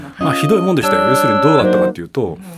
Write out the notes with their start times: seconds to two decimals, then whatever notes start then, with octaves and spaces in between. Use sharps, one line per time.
0.21 C#4 F4 D#5 F5
0.83 G3 D4 C#5 A5 E6
1.61 F#3 A#3 D#4 C5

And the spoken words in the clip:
まあ、ひどいもんでしたよ、要するにどうだったかっていうと、